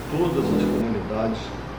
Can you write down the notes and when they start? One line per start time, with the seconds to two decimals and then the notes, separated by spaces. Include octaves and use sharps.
0.14 E3
0.41 G#3 B3 D4 F#4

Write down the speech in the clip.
todas as comunidades